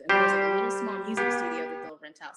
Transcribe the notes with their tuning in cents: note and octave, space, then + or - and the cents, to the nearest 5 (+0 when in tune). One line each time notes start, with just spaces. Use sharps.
G3 +0 G4 +0 C5 +0
B3 -40 G4 +15